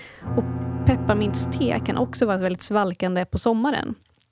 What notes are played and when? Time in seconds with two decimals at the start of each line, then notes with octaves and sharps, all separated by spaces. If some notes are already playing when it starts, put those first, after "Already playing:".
0.22 F2 B2